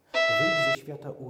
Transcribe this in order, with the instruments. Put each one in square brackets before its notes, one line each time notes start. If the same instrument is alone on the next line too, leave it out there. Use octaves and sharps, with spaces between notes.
[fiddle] E5